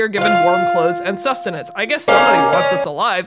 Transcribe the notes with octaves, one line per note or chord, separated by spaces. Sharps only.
F4 F5
A#3 C#4 D#4 F5
C#4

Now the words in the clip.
are given warm clothes and sustenance. I guess somebody wants us alive.